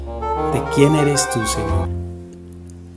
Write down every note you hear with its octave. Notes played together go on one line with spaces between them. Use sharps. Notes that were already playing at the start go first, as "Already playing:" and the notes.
A#2
A4
D#3
C#3
A#4
D6
F#5
C5
G5
C#6
E3
C3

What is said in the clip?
de quién eres tú, Señor.